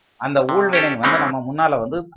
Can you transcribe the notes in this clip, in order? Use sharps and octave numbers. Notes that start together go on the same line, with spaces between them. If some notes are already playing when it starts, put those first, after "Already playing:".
C3
C#4 G4 A4
C#3 E3 G#3 C4 C#4